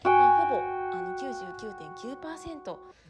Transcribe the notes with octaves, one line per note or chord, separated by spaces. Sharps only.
F#4 G5 G#5